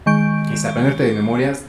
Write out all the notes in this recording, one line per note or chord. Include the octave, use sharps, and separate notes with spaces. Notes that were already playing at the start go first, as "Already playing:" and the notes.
D#3 G#3 C#6 G6 D7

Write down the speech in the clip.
es aprenderte de memoria,